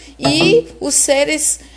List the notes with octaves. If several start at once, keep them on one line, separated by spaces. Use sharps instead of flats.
C#3 E5
E2